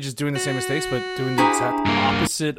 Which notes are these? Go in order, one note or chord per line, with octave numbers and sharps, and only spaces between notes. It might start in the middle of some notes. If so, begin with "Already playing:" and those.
F#4
D4 E4 G4 G#4 A#5
G2 G#3 A#3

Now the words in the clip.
just doing the same mistakes, but doing the exact opposite